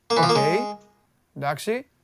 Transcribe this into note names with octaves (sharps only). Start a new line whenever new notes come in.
A#3
E3
F3
A#3
G#3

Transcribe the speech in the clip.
Οκ. Εντάξει.